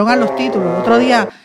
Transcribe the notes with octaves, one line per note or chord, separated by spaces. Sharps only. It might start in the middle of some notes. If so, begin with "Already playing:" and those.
C#3
C3
A#2
B2
A#2
A2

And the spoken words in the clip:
los títulos. El otro día